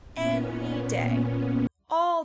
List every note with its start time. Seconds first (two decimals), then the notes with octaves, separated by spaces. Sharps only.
0.15 A#2 B3 C#4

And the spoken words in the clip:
Any day. All